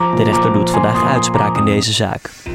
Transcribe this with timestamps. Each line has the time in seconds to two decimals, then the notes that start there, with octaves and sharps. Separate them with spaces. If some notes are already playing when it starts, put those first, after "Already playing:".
Already playing: F3 A#5 D6
0.13 A#2
0.33 F3 A#5 D6
0.54 F3
0.73 F3 G#5 C6
0.94 A#2 C6 D#6
1.14 A#2 C6 D#6
1.34 F3 A#5 D6
1.55 F2 D#6